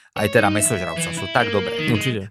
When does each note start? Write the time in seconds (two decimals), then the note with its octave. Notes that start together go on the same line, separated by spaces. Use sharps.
0.17 C#5
0.38 D#4
0.58 E5
0.96 E3
1.17 E4
1.39 A#3
1.78 D#3
1.95 G#3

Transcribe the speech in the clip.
aj teda mesožravcom sú tak dobré. Určite.